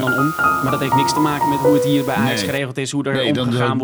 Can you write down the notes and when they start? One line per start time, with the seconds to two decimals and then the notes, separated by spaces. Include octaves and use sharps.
0.07 F6
0.18 D#6
0.39 F6
0.44 D#6
0.68 D6
0.92 A#5
1.16 B5
1.41 A#5
1.65 B4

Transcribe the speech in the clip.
dan om. Maar dat heeft niks te maken met hoe het hier bij Ajax Nee. geregeld is, hoe er Nee, dan, zou, wordt.